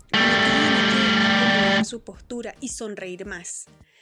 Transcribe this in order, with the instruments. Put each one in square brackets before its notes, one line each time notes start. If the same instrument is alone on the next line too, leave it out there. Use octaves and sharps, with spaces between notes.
[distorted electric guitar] G3 A3